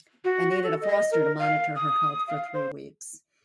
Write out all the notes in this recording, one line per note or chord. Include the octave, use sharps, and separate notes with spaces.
F#4
A4
D#5
A#4
F5
D#6
F5
C5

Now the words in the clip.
and needed a foster to monitor her health for three weeks.